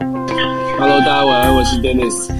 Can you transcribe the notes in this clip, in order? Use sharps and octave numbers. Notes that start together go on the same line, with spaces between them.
C5
G5
G#5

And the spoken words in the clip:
Hello，大家晚安，我是 Dennis。